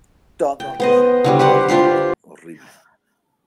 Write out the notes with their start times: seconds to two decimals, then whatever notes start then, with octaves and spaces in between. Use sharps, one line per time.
0.60 G5
0.80 B3 C5 D#5
1.24 D3 F#3 G3
1.39 G4 B4 C5 F#5
1.68 D4 F4 G4 C5